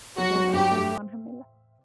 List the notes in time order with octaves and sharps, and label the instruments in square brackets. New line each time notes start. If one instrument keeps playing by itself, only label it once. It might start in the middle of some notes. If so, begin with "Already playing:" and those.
[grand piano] F#3 [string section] F#4
[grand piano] F#3
[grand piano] G2 [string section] G4
[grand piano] A3